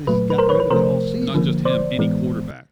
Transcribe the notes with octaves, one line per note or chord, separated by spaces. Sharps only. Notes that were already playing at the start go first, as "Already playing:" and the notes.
A#2 F#3 A3 B4
B4
A#4 C5
B4 C#5
B4
C3 F3 A3 A#4 C5
D3 F3 A#3
C5 D5
A2 E3 G#3 B3